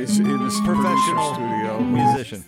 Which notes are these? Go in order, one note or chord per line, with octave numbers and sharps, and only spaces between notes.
G#3
C3 D6
G#3
G#3 C#6
C3
B5
C3 C6
C3
C3 A5
F3
G3
G3
B3
B2 G#5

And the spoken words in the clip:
He's in this professional studio who is- musician.